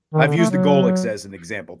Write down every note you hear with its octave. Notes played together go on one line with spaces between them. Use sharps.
D#3
D3
A3
F#3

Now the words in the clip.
I've used the Golics as an example.